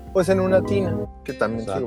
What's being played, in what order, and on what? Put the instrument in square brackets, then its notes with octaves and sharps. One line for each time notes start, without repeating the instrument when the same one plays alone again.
[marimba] G#2
[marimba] G2 [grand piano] B2
[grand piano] G#3 B3 D#4
[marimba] G#2 [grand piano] B2
[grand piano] G#3 B3 D#4